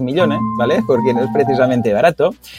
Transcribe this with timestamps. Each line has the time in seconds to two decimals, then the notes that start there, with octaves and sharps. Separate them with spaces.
0.20 A#2 A3 C6
0.96 A#2 A3 A#5
1.16 G5
1.35 F5
1.47 G5
1.54 F5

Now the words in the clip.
millones, ¿vale? Porque no es precisamente barato